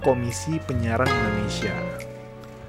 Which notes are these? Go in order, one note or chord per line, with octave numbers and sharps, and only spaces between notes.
C#5 A5
D#5 E6
F3 G#4 F5 G#5 A#5 C6 D#6
C5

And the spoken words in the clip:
komisi penyiaran Indonesia.